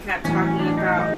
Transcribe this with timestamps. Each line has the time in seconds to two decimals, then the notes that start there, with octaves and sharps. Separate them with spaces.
0.24 B1 A2 E3 C#4
0.42 C#4
0.59 D4
0.77 D#4
0.94 D#4